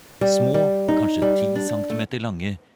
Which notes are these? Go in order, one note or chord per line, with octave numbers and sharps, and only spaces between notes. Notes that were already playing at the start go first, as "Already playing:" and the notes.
G3
G3
D#4
G3
D4
A3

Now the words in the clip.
Små, kanskje 10 cm lange